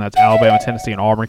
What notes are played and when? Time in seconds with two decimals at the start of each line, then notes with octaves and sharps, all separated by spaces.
0.16 F#5
0.30 E5
0.43 C#5
0.50 F#5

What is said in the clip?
That's Alabama, Tennessee, and Auburn.